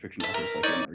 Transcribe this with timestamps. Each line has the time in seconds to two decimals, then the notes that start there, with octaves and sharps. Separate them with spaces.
0.20 A4 E5
0.34 A#4
0.63 D#4 C#5 D5